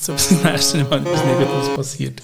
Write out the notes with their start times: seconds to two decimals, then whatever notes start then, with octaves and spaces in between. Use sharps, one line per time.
0.10 C#3
1.05 F3
1.13 D#3
1.22 F3
1.39 C#3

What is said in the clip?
zum nächsten Mal etwas Negatives passiert.